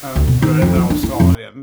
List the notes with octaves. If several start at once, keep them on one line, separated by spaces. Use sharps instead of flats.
D2
B2
D#3
F2
F3
D4
E4
F2